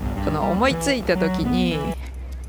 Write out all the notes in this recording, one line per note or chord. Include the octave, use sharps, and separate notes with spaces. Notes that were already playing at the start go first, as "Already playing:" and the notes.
G1
G2
G3
D#2
E3
D1
F#3
B3
E3